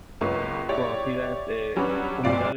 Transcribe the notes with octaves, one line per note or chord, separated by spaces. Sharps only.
C#2 F#2 A#3 B4 C#6
E4 G4 C#5 D5
F#3 G3 C#4 D4 B4 C#5
F1 C2 A#2 D5 F5 D7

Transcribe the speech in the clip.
conocida, eh, comunidad